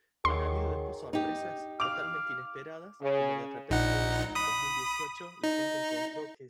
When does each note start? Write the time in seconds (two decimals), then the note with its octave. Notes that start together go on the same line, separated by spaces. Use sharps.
0.25 D#2 D#3 F#3 G#4 C6
1.13 D#4 G4
1.80 F5 D6 F7
3.01 C#3
3.70 A#1 D#4 F#5
4.35 B5 D#6
5.43 D#4